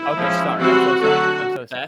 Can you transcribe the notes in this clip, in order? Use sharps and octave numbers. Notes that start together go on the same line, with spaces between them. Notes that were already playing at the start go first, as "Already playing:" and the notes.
Already playing: E4
F3 G#3 C#4
E3 G3 C4 F#4
D3 F#3 A3 F#4